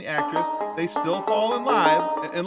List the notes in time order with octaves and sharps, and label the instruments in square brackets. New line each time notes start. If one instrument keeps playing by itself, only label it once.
[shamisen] D4
D#4
G#3
D4
G3
A3
G#3
D3
D#4
D#4
D5